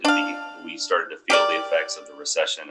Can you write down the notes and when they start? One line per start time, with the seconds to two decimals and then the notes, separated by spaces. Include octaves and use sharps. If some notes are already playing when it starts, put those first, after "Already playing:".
0.05 D4 F5
1.30 G4 A#4 D5